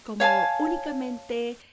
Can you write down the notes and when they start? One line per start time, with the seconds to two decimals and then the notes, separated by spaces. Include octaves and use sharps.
0.20 C#5 F5 G#5 A5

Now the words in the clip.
como únicamente